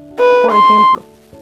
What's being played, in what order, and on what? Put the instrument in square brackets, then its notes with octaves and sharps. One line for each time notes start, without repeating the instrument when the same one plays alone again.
[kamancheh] B4
C6